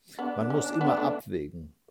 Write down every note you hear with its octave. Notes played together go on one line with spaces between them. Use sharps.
B3 D4
C#4
B3
A3